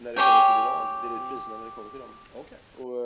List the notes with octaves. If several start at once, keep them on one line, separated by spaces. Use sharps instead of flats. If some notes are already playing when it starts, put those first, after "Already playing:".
G4 G#4 C#5 G5